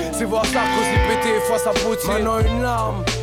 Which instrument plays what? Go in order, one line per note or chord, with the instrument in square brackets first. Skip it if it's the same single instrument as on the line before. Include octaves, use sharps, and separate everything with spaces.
[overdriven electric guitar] B4 A5